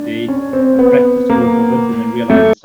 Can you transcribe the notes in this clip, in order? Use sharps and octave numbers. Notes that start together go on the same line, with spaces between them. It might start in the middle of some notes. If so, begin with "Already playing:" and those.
Already playing: D4
C#4
C4
B3
A#3
A3